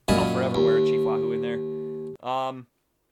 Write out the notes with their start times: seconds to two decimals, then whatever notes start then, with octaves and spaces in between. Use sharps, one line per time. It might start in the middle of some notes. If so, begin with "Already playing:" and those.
0.08 F#2 A#2 D#5 G#5 A5 B5
0.55 D#2